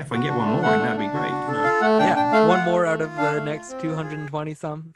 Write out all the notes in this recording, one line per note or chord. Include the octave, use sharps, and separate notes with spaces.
F#4
D4
A3
A3 F#5
D4
D4
F#4
D4
A4
F4 F5
A3 F#5
D4 G5
D4 G5
A3 F5
F4 F#5
A3
A3
F4
D4 F5
A3
F4
C4
F4
G#4